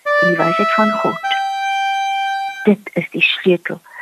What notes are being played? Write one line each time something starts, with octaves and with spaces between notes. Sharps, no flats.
D5
E5
G5